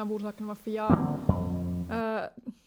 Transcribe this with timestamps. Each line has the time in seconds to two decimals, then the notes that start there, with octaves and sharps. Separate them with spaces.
0.89 D3 F3 A#3 C4
1.29 F2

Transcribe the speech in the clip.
av orsakerna varför jag uh,